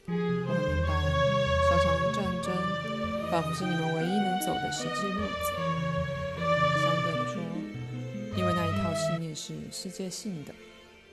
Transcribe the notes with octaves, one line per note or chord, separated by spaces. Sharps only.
F3 G#4
C3
G3 C5
E2
D#3 C#5
C3
G3
E2
D#3
C3
A3
F2
E3 D5
C#3
A3
F2
E3 D#5
C#3
D#4 G5
D3
B3 F#5
F#3
D#4
D3
B3 D#5
F#3
F2 D5
F2
E3 C#5
C#3
F2
F2
E3 D5
C#3
D#4
B2
B3
G#3
D#4
B2
B3
G#3
G2 D#5
G2
G3 E5
D#3